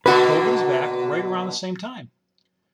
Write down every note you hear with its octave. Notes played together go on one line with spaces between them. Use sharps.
B2 D3 A#3 F#4 B4